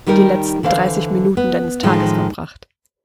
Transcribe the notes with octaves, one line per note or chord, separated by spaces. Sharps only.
D#3 G3 D#4 G4 A#4
D3 E3 C5 F5
B3
A2 D#3 F3 G#3